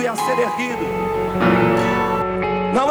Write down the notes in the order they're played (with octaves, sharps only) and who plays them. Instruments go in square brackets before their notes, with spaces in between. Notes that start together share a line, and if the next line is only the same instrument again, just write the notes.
[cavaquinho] G#5 B5 C6
[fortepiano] A#2 E3
[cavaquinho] B4 C#5 A5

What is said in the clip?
e a ser erguido. Não